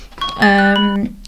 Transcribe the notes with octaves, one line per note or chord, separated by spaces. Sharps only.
C#6
A6
F#6
B5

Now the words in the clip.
Um,